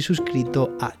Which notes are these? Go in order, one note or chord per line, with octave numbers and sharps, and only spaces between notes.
F4
B3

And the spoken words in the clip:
suscrito a